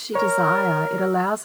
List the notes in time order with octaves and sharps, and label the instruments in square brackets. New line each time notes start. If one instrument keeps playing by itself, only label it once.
[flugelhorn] A#4 [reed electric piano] C#5